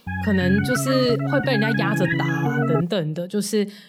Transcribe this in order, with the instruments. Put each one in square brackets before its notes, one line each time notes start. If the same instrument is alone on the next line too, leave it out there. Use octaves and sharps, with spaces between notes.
[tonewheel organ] F#2 G#5
A#5
C#3 G#5
F#5
C#3 E5
C#5
D#5
C#3 E5
E5
F#5
C#3 A#5
G#5
F#5
E3 G#5
A#5
C#3 B5
G#5
A#3 F#5
E5
G#4